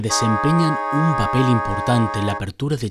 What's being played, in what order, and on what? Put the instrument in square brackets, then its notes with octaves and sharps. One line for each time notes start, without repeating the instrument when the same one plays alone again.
[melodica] D#4 G#4 C#5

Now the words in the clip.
desempeñan un papel importante en la apertura de